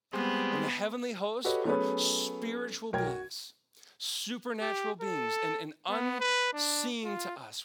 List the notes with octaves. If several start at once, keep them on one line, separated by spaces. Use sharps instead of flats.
G3 G#3 B3 C4
F#4 G4 A4 B4 C#5 D#5
F#3 A3 B3 C#4 G#4 B4
B1 A#4 G5 G#6
F#4
G4
A4
B3
B4
D4
F4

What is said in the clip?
And the heavenly host are spiritual beings supernatural beings and, and unseen to us.